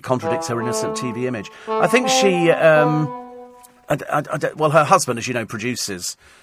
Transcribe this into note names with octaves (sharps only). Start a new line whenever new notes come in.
E3
A3
A3
C4
B3